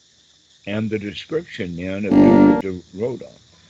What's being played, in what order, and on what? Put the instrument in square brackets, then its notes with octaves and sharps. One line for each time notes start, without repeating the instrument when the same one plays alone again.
[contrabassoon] G1 [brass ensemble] A#3 D4